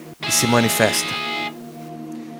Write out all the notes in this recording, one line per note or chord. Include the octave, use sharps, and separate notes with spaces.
G#4 E5